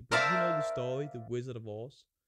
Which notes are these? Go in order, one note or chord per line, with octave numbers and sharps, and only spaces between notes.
A#4 C5 D5 E5 F5 A5